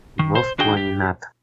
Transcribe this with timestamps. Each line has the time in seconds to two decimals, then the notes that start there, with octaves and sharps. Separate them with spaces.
0.19 D#3
0.35 C5
0.58 D#2 D4 F#4 G#4 G5
0.77 G4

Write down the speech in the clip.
в планината.